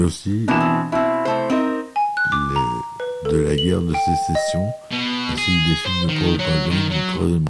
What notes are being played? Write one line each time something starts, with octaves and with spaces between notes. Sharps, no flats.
B2 E3 A#3 D4 E7
C4
B2 C4 E4
C3 A3 C5
C4 D#4 A#4
G#5
F#6
D6
A#5
B4
A4
F#7
G5
D#5
B2
G#4
C5
D#3
F#3
D#3
F#3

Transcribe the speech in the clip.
aussi les, de la guerre de sécession, ainsi que des films de propagande du Troisième